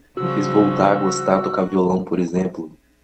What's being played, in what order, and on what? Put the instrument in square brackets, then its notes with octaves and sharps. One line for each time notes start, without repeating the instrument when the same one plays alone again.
[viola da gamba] C#3 F3 G3 [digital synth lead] F#4 [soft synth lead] E6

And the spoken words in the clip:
me fez voltar a gostar, tocar violão, por exemplo.